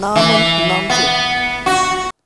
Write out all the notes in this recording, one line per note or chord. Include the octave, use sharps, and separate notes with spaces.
E3
B3
F#4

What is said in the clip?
Namen nannte,